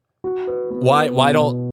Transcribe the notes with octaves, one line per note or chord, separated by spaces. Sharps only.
F#4
B4
B3
B3
B2
B2